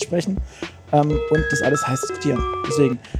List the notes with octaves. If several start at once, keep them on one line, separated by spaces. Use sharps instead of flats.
A#4
G#6
E6
F#4
D6
A#4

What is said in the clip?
sprechen ähm, und das alles heiß diskutieren. Deswegen,